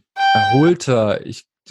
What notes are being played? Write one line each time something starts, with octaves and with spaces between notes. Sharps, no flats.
G5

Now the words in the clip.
erholter, ich